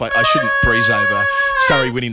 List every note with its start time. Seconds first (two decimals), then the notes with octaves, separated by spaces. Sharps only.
0.09 C#5
0.24 D#5
0.38 C#5
1.56 C5
1.70 A#4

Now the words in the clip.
I, I shouldn't breeze over Surrey winning